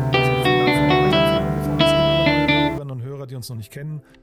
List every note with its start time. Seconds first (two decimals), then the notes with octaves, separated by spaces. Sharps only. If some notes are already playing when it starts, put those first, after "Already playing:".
Already playing: D2 C3 F#3 B3
0.14 B3 G4
0.45 D3 F#4
0.67 D4
0.75 D2
0.90 F#4
1.04 G3
1.13 E4
1.36 D2
1.65 D3
1.81 E4
1.96 D2
2.25 E3 D4
2.48 D4
2.56 E4